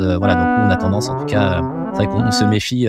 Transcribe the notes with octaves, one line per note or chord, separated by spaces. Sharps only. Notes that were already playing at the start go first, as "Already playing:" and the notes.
Already playing: D4
B3
A3
B2
C3
D3
C3 C4
C3
E3
A3
G3
B3